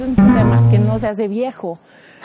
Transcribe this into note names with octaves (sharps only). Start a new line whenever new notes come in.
G3
B3
A#2